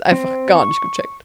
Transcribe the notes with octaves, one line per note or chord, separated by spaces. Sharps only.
C4
C#6